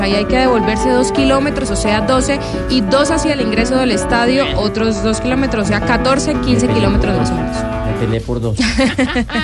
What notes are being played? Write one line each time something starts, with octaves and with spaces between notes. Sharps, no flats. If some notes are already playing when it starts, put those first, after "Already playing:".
Already playing: A2 C#3 F#3 D5
F#3 D5
F#3
B2 G4
A4
G3 G4
G3 A4
G3
A2 E4
E3
G3
A2
A2 D4
E3
G3 C#4
A2
F#3 C#4
F#3
F#3 D4
C#4
A2 D4
C#3 C#4
F#3
F#3 B3
C#3
F#3 C#4
D4
F#3 C#4
F#3
A2
G3
A2
A2
A2
E3
A2
E3
E3
B2
G3
B2
G3
B2 D4
B2
F#3 F#4
B2
A2
A2
A2
G3